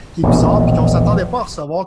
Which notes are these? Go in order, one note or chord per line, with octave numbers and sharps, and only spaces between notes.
E1 A#1 G2